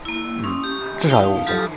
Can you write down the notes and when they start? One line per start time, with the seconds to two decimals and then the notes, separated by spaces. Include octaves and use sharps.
0.05 A#3 E4
0.44 C#4 C6 C#6 D#6
0.64 G4
1.10 D#4 F5 A5
1.47 F#3 F4 G4 A4 D#6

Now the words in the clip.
嗯，至少有五家。